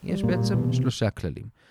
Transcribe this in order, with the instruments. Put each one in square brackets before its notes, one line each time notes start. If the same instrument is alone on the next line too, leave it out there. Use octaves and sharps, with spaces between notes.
[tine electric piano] G3
[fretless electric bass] A#2 [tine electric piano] A#3
[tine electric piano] G3
[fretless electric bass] B2 [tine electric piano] E3
[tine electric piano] C3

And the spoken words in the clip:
יש בעצם שלושה כללים.